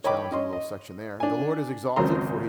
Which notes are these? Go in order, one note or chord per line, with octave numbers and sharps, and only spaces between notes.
C#5 D#5 G5 B5 D6
C#4 D#5 C6
D#5
D4 G#5
G#1 C#2 F#2 C4 A#5 C6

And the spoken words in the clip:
challenging little section there. The Lord is exalted, for he